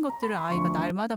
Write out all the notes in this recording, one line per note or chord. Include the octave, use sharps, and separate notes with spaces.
A#5
B5
C6
D2 D3 F3 C#6